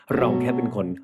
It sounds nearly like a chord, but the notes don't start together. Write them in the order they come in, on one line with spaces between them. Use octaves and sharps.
A3 B2 F#3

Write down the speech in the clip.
เราแค่เป็นคน